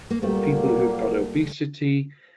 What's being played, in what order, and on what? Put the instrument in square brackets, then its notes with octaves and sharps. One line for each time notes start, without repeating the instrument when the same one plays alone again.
[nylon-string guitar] A#3
[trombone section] A#2 F#3 A#3 [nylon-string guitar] G3 A3